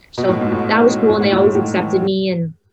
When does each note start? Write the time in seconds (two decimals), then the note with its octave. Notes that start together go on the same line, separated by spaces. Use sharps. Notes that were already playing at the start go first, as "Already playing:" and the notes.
0.18 B2
0.29 A2
0.41 G#2
0.52 A2
1.10 A2
1.20 G#2
1.33 A2
1.43 A2
1.55 A2
1.77 E3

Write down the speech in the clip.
So that was cool and they always accepted me and